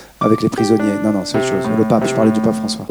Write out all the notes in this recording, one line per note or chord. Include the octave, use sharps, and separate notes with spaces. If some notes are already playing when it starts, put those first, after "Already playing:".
D6
G4
D4
C3
A2
C3
A2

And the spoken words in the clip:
avec les prisonniers. Non, non, c'est autre chose. Le pape, je parlais du pape François.